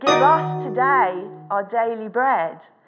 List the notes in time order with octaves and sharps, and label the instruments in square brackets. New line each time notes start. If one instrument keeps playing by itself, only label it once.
[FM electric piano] D#3 F#4 [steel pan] D#4 D5 D#6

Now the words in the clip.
give us today our daily bread.